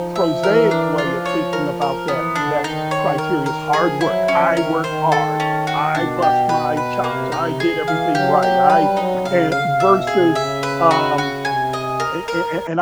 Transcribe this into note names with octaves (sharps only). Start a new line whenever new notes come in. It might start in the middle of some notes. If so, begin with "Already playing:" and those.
Already playing: F3 D#4
E5
E3 A#4
D4
F3 F4
C#5
A#4
A#4
E3 B3
D3 D4
D#3 D#4
C#5
A#4
A#4
F3 G#4
F#3 E4
F3 C#4
D3
D#3 A#4
D#3 C5
A4
C#4
F#4
B2 D4
G4
B4
B4
C3 A#3
C#3
C3 D#4
F3 G#4
E3
D#3
E3
F5
F#3 G4
G4
G3 B4
F#3 D#4
C#3 F5
D3 F5
C#3
C3
B2 E5
C3 G#4
C#3 E5
B4
F#4
F#4
C3 G#5
D#5
A#4
A#4